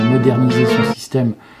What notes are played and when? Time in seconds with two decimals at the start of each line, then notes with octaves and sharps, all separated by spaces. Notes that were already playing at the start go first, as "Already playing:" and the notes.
Already playing: A2 F#3 A3 A4
0.21 A#2
0.49 F3 A3 A4
0.68 A#3 A#4
0.78 C#3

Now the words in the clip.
a modernisé son système